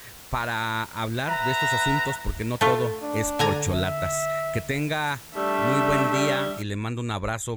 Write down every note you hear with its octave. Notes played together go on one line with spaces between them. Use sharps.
B4 E5 F#5 A#5
A3 F4
D4
D3 G#5 A#5
E5
G3 A3 D4 E5
G3